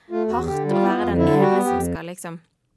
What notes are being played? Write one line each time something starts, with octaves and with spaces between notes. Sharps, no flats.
A3 F4
E2 F#4
D3 G4
G3
F4
B3 E4
F4
F2
D3 E4
G3
F#4
B3
G4
F2